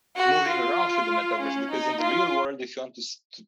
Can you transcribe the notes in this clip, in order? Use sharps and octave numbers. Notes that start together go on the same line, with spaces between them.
F#4
F4
C#4
D#4
F4